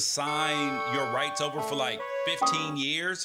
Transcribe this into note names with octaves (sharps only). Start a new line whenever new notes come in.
A4 D5 G5 C#6
A3 A5
B4 C#5
G3 A#3 C#4 G5 C#6 D#6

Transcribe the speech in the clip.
sign your rights over for like 15 years